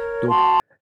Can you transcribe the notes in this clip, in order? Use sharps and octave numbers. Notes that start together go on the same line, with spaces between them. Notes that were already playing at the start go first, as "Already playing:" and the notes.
Already playing: A#4 C#5
F#4 A5 C6